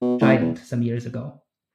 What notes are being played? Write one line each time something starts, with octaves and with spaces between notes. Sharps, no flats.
B2
A2
E2